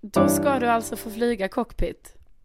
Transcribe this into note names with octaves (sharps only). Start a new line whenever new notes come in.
G2 E3 G3 D4 C#5 D6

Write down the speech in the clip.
då ska du alltså få flyga cockpit.